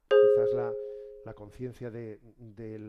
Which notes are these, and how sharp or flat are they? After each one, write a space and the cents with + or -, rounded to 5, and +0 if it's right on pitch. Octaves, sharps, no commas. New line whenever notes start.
G#4 +0 C5 +25